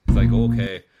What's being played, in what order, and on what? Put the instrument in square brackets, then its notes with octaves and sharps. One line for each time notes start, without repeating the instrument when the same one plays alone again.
[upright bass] A#2